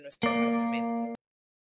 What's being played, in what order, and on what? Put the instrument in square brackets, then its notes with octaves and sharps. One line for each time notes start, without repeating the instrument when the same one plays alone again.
[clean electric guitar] A#3 D5